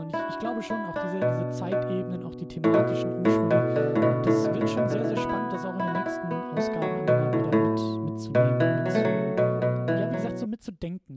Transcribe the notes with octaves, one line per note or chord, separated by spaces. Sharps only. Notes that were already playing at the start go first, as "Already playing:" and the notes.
Already playing: D4
E4
F#4
E4
E4
D4
B2
B2
A2
B2
A2
B2
D3
A2
B2
A2
B2
A2
B2
D3
E3
B3
E4
F#4
E4
F#4
E4
E4
B3
A3
F#3
B2
A2
A2
B2
E3
F#3
A3
F#3
B2
B2
E3
F#3